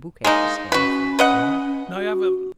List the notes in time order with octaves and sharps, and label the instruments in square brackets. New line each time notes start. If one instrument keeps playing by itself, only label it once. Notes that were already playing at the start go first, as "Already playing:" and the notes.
[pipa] G#3 A#3 D#4
[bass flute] C#4 [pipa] F#4 B4
[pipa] B4 D#5 F#5
[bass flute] F#4